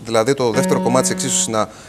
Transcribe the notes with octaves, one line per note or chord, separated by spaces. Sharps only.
F#3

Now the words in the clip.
Δηλαδή, το δεύτερο κομμάτι της εξίσωσης να